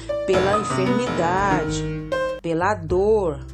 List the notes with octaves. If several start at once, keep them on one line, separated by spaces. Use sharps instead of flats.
D5
F1
D#6
C3
B3
F1
D#3
C5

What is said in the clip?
pela enfermidade, pela dor,